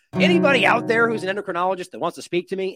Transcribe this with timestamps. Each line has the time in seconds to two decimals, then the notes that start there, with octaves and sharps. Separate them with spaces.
0.13 C3 D#3 F#3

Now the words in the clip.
Anybody out there who's an endocrinologist that wants to speak to me?